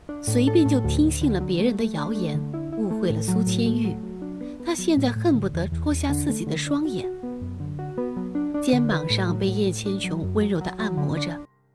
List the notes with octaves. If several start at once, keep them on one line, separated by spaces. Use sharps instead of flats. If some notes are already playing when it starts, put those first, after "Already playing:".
D4
A2
A4
A2
D2
D2
D3
F#3
A3
A3
D4
A3
D3
E4
E4
A3
A2
F#3
A2
A3
F#3
F#3
D4
B3
B3
F#3
A2
A2
D3
E2
E2
E2
D3
A3
D3
D4
F#4
F#4
B3
F#2
D3
F#4
B3
F#3
D4
D4
D3
B4
A2
F#3
A2
A2
D4
F#3
F#2
F#3
F#3
F#3
D3
D4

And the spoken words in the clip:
随便就听信了别人的谣言，误会了苏千玉，他现在恨不得戳瞎自己的双眼。肩膀上被叶千琼温柔的按摩着，